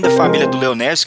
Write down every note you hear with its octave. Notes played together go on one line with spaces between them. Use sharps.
C3 A#4
C5
F3 G#3
A#4
C3 C5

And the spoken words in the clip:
da família do Leonércio,